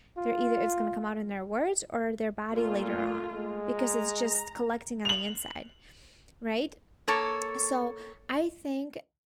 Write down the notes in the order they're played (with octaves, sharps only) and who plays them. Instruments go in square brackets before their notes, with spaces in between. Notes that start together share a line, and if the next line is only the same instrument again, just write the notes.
[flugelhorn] F4
[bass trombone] A#2 [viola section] A3 A#3 F4
[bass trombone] G#3
[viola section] A#5
[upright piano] F7 F#7
[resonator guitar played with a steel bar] A#3 A4 C#5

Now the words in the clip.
They're either it's going to come out in their words or their body later on because it's just collecting on the inside, right? So I think